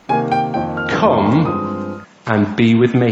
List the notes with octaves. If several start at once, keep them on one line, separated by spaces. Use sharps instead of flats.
C3 D#3 A#3 G#5
G5
F2 D#3 A#3 G5
F6
F2 D#3 A#3
G2 F3 G#3 C4 D#6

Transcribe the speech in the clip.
come and be with me.